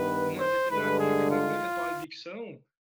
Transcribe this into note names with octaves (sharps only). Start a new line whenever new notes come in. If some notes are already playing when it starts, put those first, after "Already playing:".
Already playing: G2 D#3 B3 B4
C5
G2 D3 G#3 B4
G#4
F4